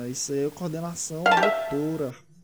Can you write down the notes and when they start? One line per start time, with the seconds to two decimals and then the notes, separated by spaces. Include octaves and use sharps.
1.26 F5
1.31 A5
1.37 G4
1.43 E5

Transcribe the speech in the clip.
É isso aí é coordenação motora